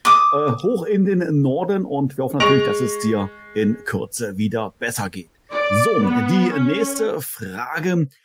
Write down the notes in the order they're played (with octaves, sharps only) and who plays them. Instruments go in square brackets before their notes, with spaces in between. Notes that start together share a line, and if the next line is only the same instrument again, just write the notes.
[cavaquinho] D6 D#6
[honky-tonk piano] G#3 C#6 A#6 D7 F7
[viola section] D5
B3
C#4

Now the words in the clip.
Äh, hoch in den Norden und wir hoffen natürlich, dass es dir in Kürze wieder besser geht. So, die nächste Frage,